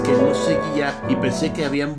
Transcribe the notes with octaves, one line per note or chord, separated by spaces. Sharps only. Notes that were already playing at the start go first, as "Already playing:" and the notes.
Already playing: A2 G3 B3
B4
C#5
B4
C#5
A2 F#3 B3 D5
E5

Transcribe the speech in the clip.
que no seguía y pensé que habían